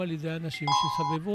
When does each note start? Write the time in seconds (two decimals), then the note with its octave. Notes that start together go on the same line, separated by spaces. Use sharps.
0.54 C7
0.67 G#5 B5 C6